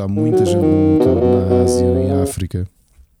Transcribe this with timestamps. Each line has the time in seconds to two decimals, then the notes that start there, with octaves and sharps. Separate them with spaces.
0.16 D#3
0.32 F#3
0.46 F3
0.62 D#3
1.00 B2
1.05 C3
1.15 A#2
1.21 B2
1.50 B2
1.65 B2
1.95 C3
2.09 C#3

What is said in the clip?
há muita gente no mundo todo, na Ásia, em África,